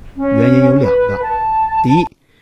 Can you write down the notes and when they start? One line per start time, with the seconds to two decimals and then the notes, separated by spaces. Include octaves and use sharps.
0.17 C#4
0.82 B4
1.23 A5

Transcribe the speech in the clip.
原因有两个。第一，